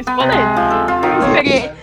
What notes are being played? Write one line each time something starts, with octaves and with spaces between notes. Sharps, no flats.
B3
C3
G#3
F3
A4
F4
D#3
C#5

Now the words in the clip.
Espoleto. Você não tem uma experiência.